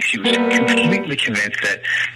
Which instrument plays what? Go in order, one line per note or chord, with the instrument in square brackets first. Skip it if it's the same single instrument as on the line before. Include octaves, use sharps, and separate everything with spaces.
[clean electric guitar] G3 B3 [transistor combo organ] A#3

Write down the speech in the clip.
She was completely convinced that